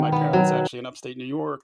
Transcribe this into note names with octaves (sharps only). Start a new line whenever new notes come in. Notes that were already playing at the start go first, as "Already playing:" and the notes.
Already playing: B2 D#3 G#3
B3
F#3